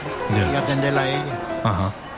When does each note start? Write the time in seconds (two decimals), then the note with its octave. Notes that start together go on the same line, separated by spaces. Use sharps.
0.06 G#3 C5
0.20 B4
0.32 E2 F#4
0.46 F4
0.59 F3 E4
0.77 E4
0.86 F3
0.95 F#4
1.12 A2 F#4
1.30 F4
1.40 A2
1.49 E4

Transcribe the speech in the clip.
y atenderla a ella. Ajá.